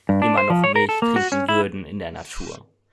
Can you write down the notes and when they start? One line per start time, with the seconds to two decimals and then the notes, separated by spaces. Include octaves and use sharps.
0.09 G2
0.22 D4
0.37 C5
0.50 F3
0.64 C#5
0.76 A#4
0.89 A4
1.02 A#3
1.16 F#4
1.32 C#4
1.49 E4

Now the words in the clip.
immer noch Milch trinken würden in der Natur.